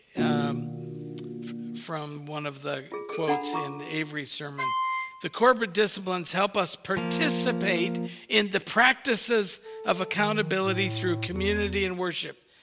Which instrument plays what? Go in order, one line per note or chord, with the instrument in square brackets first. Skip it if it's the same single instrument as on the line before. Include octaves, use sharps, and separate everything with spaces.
[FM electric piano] B2 D#3 A#3 D4 F4 F#4
[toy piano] F4 G#4
G#4 A4
D4 A4 F#5 A#5 B5
F4 A#5 C#6 D6
[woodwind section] C6
[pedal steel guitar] F3 A#3
[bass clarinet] A4
D#3
A2
E2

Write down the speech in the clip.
um, from one of the quotes in Avery's sermon. The corporate disciplines help us participate in the practices of accountability through community and worship.